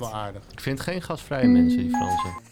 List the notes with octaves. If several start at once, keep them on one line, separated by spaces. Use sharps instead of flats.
B3
G#5
C6